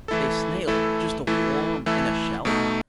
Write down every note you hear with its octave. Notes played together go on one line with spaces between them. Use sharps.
E3 A3 E4 A4
E3 A3 E4 A4
E3 A3 E4 A4
E3 A3 E4 A4
B2 A3 D#4